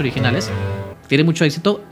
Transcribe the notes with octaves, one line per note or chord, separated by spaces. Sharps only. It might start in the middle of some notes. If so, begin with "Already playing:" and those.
A2
G2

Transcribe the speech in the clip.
originales. Tiene mucho éxito.